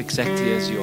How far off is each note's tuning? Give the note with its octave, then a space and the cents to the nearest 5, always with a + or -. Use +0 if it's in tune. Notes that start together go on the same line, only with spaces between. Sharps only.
G3 -25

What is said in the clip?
exactly as you